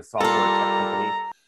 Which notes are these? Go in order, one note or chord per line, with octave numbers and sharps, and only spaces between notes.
G3 A#3 F4 A4 A#5